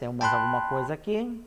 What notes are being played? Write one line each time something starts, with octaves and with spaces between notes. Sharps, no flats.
G5 A5 B5 C6 F#6